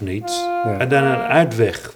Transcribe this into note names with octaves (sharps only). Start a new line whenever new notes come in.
F4
A#3